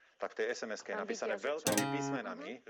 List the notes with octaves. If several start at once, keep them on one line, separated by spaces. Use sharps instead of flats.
F2
G#2
C#3